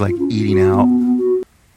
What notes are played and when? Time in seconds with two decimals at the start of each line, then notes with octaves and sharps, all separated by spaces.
0.07 F4
0.19 C#4
0.48 F#4
0.72 B3
1.00 B3
1.18 F#4